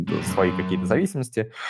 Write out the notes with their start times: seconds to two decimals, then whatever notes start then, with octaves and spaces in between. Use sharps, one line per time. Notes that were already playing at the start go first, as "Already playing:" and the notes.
0.09 A2
0.18 E2
0.27 F#2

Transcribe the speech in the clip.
свои какие-то зависимости,